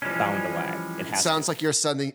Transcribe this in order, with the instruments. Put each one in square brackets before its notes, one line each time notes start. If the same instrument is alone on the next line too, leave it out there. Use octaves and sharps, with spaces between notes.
[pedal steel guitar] E3 F3 G3 G#3 C#4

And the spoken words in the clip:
bound to lag. It It sounds to. like you're sending.